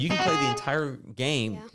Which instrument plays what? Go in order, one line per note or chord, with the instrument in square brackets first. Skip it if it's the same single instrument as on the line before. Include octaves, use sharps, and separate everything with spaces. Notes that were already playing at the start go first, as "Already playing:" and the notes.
[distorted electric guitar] D#4
F#4
G#4